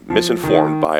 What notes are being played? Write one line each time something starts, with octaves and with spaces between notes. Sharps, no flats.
F3
D#3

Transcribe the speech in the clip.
misinformed by